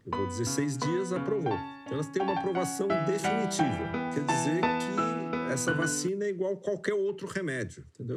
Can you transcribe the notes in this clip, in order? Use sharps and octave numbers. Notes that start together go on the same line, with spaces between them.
B3 B5
C#3
B3 B5
C#3
G5
C#4 A5
C#4
C#4 G5
A5
G5
C#4 F#5
E3 E5
G3 F#5
E3 G5
B3
E3 A5
B3 A5
E3 E6
B3
D3 F#6
F#6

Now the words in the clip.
Eu vou 16 dias, aprovou. Então, elas têm uma aprovação definitiva. Quer dizer que essa vacina é igual a qualquer outro remédio, entendeu?